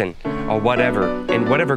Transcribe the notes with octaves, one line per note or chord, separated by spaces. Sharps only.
D3 A3 C#4
F#3 B3 D4 E5
D5
F#3 B3 D4 C#5
D5